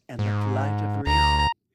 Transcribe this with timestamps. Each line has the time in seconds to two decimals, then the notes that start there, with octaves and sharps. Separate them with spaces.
0.19 G#2
1.07 D2 A#5